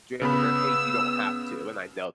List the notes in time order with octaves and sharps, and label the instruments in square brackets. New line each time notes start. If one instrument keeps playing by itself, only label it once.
[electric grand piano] C#3 B3 B5 [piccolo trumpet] E6